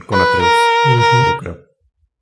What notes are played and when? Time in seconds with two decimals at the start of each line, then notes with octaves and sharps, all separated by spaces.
0.13 B4
0.42 A#4
1.00 A#4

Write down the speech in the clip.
con Atreus, yo creo.